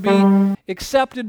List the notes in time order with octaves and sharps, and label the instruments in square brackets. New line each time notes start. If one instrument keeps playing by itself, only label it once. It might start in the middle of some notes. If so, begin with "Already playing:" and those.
[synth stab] G3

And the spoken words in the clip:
be accepted